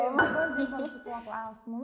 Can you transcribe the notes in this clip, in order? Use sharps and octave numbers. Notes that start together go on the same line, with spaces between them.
F#6